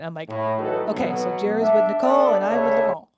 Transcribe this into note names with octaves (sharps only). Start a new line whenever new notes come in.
A2
E3 F#3 D#4 F#4 A4 B4
B2 F#3 B3
D4 E5
B3 D4 A4 D5
D2 C#3 A4 C#5 E5